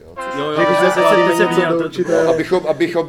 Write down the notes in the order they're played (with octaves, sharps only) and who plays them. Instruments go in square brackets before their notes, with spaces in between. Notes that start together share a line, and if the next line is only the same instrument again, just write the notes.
[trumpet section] C4 F4 C5
[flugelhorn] D5 [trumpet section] G5 B5
[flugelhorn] D5 [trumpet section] D#5 A#5
[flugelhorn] B3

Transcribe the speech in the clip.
Jo, což, Jo, jo, když teď jsem něco viděl, do to- určité- No, abychom, abychom